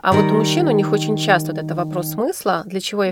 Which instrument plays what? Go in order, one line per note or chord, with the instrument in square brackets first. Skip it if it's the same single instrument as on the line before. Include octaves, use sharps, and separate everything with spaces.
[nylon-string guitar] D#3 G3 A#4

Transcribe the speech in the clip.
А вот у мужчин у них очень часто вот это вопрос смысла, для чего я